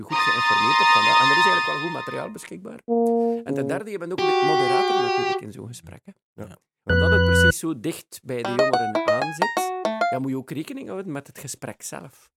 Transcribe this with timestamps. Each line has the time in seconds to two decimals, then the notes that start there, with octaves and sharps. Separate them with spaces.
0.12 A#5 C6 D#6 A6
2.89 A#3
3.48 C#3
4.19 F#4 G4
6.89 F2 B4 F#6
8.45 G3
8.59 D#5
8.73 F#5
8.95 E4
9.08 D#5
9.22 G#5
9.42 A#5
9.57 F#4
9.85 A3
10.01 F5